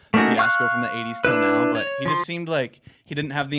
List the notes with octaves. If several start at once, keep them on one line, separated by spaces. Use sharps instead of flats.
A3 A#3 C#4 D#4 F#4
F5 C#6 F6 F#6
D4 E4 B4
C#5
F3 C6